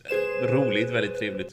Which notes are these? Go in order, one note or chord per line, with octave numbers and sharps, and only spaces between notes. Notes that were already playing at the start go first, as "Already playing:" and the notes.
G#4 B4 C5 E7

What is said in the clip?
roligt, väldigt trevligt